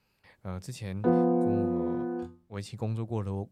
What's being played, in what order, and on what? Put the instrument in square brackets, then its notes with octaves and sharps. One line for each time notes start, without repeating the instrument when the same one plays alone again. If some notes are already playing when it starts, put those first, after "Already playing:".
[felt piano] F3 B3